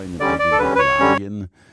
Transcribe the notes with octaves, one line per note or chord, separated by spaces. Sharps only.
D3 G3 C#4 D5
D5
A4
D3 G3 C#4 B4
B4
C#5
D3 G3 C#4